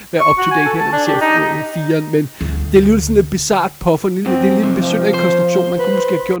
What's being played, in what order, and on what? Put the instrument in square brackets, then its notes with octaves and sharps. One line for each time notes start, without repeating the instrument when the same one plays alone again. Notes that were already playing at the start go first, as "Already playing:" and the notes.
[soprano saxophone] C#6
F#4
G#5
A4
A5
D4
G4
D#4
[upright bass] D2
[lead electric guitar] F#2 [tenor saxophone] C4
[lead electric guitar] F2 C3
[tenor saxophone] F3
[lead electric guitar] C5
[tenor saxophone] B4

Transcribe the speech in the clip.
være up to date her, når vi ser øh, firen, men det er lidt sådan lidt bizart puffer, det er lidt en besynderlig konstruktion, man kunne måske have gjort